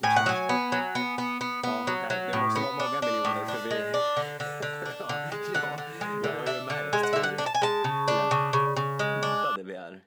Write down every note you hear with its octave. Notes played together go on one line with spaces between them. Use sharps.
A2 G#5
F#5
F#3 G#5
B3
F#3
B3
B3
B3
B3
F#3
F#3
A2
B3
D4
D4
A2
D4
G#3
D4
D3
D3
D3
D4
D3
G#3
D3 F#5
D3
G#3
D3
D4 E5
D3
G#3 G#5
F#5
D3 E5
F#5
D4
A5
G#5
G#3 A5
C#3
D4
C#3
C#3
C#3
G#3
D4